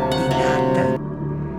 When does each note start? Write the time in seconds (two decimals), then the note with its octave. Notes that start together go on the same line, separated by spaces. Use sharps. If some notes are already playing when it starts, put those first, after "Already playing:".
Already playing: C3 F#3 A#3 A5
0.11 F#5
0.31 C3 F#3 A#3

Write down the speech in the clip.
inata